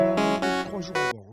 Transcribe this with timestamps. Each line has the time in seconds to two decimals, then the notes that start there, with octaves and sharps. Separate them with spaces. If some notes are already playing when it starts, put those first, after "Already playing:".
Already playing: F#3 E4 C#5 E5
0.17 G#3 C#4
0.43 C#4 F#4
0.95 F#4 B4